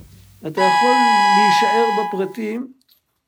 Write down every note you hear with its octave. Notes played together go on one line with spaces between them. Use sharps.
G#5 B5